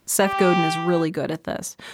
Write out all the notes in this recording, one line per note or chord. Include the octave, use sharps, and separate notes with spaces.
G4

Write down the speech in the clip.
Seth Godin is really good at this.